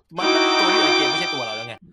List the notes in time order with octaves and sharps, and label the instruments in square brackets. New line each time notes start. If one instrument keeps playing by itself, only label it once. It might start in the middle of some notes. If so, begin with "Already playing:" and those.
[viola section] D#4 E4 F#4 [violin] G5 D6